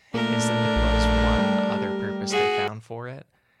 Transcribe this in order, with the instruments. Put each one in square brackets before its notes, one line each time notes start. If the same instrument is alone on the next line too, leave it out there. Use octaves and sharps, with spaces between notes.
[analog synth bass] A#2 [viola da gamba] A3 A#4 [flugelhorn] D4
[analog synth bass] A#1
G3
[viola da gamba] F#4 G#4